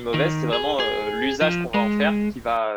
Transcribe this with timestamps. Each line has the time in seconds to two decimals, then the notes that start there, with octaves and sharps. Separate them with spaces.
0.14 D#3
0.53 G#4
0.80 G#4
1.41 F3
1.74 G#3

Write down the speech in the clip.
mauvaise. C'est vraiment euh, l'usage qu'on va en faire qui va,